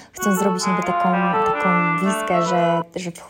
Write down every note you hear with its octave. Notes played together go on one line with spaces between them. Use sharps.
F#4
A4
G#3
F4
G3
A4
D4
A3
E5
B4